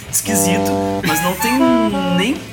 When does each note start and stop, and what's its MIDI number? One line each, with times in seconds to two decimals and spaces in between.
0.25 0.99 43
1.09 1.28 80
1.40 1.57 81
1.59 1.87 64
1.93 2.22 61